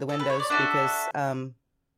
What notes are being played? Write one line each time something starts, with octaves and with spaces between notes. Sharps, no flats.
A4
B4
C#5
D5
D4 F#4 A4 E5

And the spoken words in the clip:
the windows because um